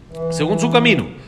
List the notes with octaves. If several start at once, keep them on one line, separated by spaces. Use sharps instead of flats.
E3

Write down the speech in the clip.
según su camino.